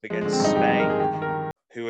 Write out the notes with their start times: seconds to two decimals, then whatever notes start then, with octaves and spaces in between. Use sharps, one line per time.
0.10 F3 G#3
0.21 G#3
0.25 D3
0.33 C4
0.40 G2 D#4
0.55 G2 G4
0.70 G2
0.80 A#4
0.85 G2
0.90 G#4
0.99 D#3 G4
1.14 D#3
1.22 A#4
1.29 D#3